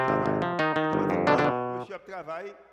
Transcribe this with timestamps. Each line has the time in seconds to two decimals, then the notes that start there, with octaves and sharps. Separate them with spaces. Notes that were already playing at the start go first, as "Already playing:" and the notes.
Already playing: C3 C4
0.08 G#1
0.26 G#1
0.42 F3
0.59 D#3 D#4
0.76 D#3
0.93 G1
1.10 F2
1.27 B2 D3 D4
1.38 D3 D4
1.44 B2